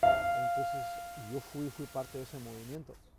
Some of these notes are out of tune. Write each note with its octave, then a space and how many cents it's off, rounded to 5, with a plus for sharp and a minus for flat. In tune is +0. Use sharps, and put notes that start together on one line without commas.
F5 -10